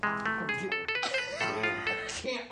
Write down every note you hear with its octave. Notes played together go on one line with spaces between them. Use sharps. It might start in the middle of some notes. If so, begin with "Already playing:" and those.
C3 E3 G#3
A3
G#4
A4
A4
B4
C5
B4
A2 F3 A4
F4
A4